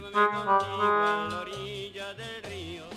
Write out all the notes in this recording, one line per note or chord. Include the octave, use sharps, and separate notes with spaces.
G#3
G3
G#3